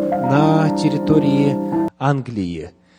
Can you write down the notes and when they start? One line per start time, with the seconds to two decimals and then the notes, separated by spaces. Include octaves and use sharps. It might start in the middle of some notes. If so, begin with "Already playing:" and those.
Already playing: E3 G3 D4 C5 D5
0.12 F5
0.23 A#5
0.34 E3 G3 D4 A5
1.04 E3 G3 D4
1.72 E3 A5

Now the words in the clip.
на территории Англии,